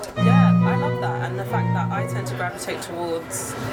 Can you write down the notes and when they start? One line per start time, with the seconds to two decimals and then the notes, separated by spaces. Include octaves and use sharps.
0.17 A#2 F3 D#5
0.61 B2 B4
1.05 B2
1.49 A#2 F3 A#4
1.94 B2 C#5